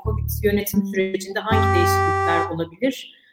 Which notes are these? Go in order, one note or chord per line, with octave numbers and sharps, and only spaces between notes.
D1
G3
F#2 G#3 C4 G4